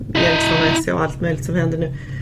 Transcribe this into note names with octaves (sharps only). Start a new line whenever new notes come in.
E4 D#5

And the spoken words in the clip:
Ericsson och SCA och allt möjligt som händer nu.